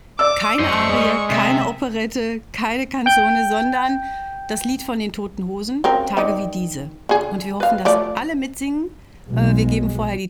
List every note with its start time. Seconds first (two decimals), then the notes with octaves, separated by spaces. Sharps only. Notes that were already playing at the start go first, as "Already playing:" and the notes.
0.19 D5 D6 E6
0.59 F#2 C5 D#5 C#6
0.90 G#3
1.30 C3 E5
3.06 G5 G6
5.84 C#3 C4 A#4
6.17 D#3 D#4 D5
7.09 D3 G#4
7.60 B4 F5
7.85 F3 A3 D5
9.28 B1 G#3